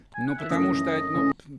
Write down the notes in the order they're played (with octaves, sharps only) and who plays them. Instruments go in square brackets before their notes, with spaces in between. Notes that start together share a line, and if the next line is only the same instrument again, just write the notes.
[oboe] G#5
F#5
E5
[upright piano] F#2 C#3 E3 A3 C#4 [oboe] D#5
[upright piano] C#3 E3 A3 C#4